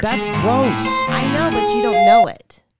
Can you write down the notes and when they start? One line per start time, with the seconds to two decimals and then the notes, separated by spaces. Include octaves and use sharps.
0.12 G#3
0.33 G#2
0.63 A2
0.86 C5
1.07 D#2
1.23 A2
1.52 G#4
1.93 F5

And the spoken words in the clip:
That's gross. I know, but you don't know it.